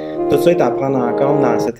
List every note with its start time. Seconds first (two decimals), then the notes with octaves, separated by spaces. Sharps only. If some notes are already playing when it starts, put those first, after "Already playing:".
Already playing: D#2 D#3
0.13 F4
0.48 F4
0.82 D#2 D#3 G#3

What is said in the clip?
tout ça est à prendre en compte dans cette